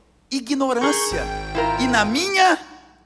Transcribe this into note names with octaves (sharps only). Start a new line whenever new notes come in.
G#4 A#4 C#6 G6
G#1 G5
E4 F4 A#4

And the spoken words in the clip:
ignorância e na minha